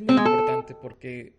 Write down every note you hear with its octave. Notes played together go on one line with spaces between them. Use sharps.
C4
G#3
A4